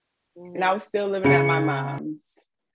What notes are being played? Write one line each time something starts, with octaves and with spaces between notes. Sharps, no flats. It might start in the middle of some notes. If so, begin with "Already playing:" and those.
C#3 C#7